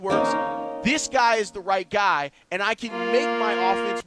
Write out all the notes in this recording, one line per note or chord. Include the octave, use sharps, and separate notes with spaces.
A#3 C#4 D#4
A#3 F4